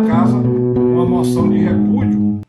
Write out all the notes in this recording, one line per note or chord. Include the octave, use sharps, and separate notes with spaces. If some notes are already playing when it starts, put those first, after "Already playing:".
Already playing: A3
B2
B2
B2
B2
G#2
G#2
G#2